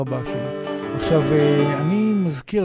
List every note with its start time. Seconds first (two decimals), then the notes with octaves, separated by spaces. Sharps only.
0.06 D3
0.26 G3 D4
0.44 D3
0.64 G3 D4
0.82 A2
1.01 G3 C#4 E4 G4
1.20 A2
1.39 G3 C#4 E4 G4
1.58 B2